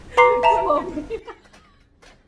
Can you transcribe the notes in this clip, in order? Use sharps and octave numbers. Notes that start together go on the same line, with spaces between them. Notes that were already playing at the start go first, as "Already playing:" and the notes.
B4 A#5 C6 D6 C7
E5 A5 A#5